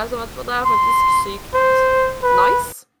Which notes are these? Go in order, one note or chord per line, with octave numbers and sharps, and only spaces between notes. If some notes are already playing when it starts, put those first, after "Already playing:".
C6
C5
B4